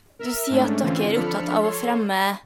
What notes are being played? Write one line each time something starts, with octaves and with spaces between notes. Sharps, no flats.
A#4 E5 E6 F6
G#2 A3 C#4 D4
D3 E3 C4 C#4 F4
F3 D4 A4 B5 F6 C#7
A4 C#5 C6